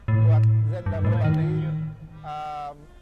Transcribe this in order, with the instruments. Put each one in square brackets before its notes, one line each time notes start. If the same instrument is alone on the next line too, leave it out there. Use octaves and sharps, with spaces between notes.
[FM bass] A2
G2
A2
D#3